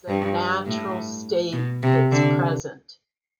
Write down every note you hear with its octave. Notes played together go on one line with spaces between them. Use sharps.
G2
A2
B2
C3
D3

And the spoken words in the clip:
the natural state that's present.